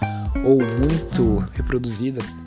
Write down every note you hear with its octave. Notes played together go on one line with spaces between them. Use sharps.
G#2 G5
C#4
F4 G4 A#4 B4 C#5
C2 F#3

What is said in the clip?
ou muito reproduzida